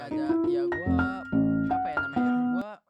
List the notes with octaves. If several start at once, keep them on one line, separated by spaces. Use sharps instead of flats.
D#4
E4
F4
A#6
F1
F6
A1
F#5
F6
B3